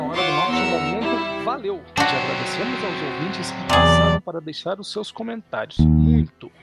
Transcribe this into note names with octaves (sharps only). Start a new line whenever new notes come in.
F4 C5 C#5 F#5 C6 D6
E2 A#4 F#5 E6
G3 E4
F#3 C4 D4 F#4
E2 C3 G#4 D5
D#2